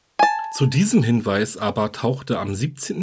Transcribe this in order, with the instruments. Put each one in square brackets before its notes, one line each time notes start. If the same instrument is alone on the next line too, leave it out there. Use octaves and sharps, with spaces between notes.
[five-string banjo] G#5 A5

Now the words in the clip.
Zu diesem Hinweis aber tauchte am 17.